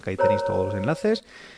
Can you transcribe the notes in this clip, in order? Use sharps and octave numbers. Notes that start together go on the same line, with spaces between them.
A#4 C5 C#5 A#5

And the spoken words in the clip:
Que ahí tenéis todos los enlaces.